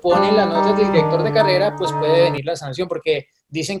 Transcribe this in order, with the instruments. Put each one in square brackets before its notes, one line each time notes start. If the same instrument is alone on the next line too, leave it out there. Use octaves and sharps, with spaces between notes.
[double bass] G3 [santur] D4
[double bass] G3 [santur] D#4
[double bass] D#3 [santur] D4
[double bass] D3
[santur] D#4
[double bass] D3 [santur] D#4